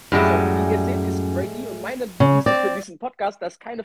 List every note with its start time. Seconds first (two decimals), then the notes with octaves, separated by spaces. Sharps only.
0.12 F#2 A2 G3 G#3
2.20 C#3
2.46 C4 D5